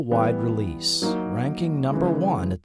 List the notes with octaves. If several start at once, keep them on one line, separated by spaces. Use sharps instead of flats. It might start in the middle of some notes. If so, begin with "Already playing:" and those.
E3 G3 B3
F#3 A#3 D#4
C#3 E3 G#3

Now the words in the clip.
wide release, ranking number one at